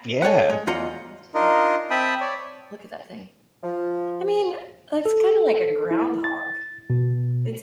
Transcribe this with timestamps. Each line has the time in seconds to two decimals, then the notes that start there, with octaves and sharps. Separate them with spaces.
0.22 A4 C#5 F5 F#5
0.50 G#3
0.67 E2 F4 D#5 F#5 A#5
1.35 D4 D#4 F4 A#4 D#5
1.90 C4 E5 G5 A5 B5 D#6
2.21 C#5 D5
3.64 F3
5.06 A4
5.91 E4
6.24 A6
6.90 B2